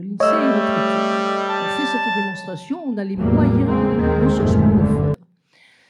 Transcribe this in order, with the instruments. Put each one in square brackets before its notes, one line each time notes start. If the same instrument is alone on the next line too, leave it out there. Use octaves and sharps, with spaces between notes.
[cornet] G3 [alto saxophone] A3 [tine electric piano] C#5 [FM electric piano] D#5 E6
[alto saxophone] A5
[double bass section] F1 E2 A2 F#3 G3 A#3
C#3 G#3 A#3 C4
D#2 D#3 G#3 C4
F#1 D#2 A#2 D#3 G#3 A3
G2 D3